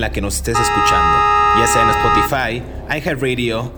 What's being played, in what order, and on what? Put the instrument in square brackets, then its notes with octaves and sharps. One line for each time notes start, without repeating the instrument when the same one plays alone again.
[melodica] G#4 A#5 D#6 E6